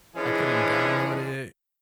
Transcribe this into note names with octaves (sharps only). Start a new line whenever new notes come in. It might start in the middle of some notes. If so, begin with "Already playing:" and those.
D3 E3 F3 G#3 C#4 G#4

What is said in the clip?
I couldn't download it.